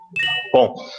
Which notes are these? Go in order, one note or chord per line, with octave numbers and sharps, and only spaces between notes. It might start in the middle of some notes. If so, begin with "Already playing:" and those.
A#6 E7 F#7